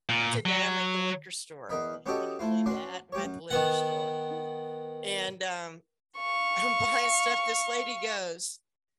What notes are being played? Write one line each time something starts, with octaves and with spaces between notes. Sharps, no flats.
A#2
F#3
E2 A#4 D#5 B5
B3 C#4 F#4 G4 A4 D#5
A3 E4 F4
C#4 D4 F#4 C6
G3 G4 C#5
F#2
D#3 B3 F#5
F5 C#6